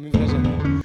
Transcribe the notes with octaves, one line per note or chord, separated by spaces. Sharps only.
E2 A3
D3 B3
E2
D3
C#4